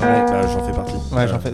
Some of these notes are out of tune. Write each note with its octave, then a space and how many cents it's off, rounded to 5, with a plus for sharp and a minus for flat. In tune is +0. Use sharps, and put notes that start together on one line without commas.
B3 -45 G5 +25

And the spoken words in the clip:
hein. Ouais, bah j'en fais partie. Ouais, Euh, j'en fais.